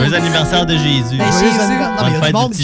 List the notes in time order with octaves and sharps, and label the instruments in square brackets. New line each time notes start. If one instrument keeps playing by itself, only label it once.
[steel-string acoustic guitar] E2 F4 F5 [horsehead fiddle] G#4
[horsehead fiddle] B3 E4
[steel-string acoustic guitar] A3 [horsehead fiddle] B4 G5